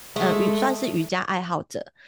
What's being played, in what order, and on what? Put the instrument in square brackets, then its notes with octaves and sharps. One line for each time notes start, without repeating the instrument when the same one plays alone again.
[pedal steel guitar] G#3 [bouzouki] A3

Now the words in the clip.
呃瑜算是瑜伽爱好者。